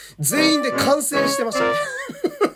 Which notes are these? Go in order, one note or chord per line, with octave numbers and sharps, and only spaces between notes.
C3 E3 G3 D5
B2 G#3 C#4
C#3 E3 G#3 C#4 C#5
C4 F4 A#4 D5